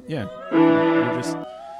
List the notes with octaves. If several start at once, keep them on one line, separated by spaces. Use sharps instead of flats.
E3 D4 E4